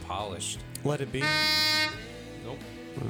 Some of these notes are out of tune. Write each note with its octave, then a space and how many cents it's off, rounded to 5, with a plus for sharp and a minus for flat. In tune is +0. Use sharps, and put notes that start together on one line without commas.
D#4 -20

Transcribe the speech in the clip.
polished? Let it be. Nope.